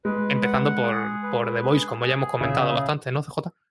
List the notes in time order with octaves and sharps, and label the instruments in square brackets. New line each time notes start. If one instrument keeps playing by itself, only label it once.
[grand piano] G#3 [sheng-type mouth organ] B4
[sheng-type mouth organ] F#5
G#4
B4
G#4
G#4
[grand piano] C#3 [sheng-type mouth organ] E5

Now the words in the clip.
empezando por, por The Voice, como ya hemos comentado bastante, ¿no, CJ?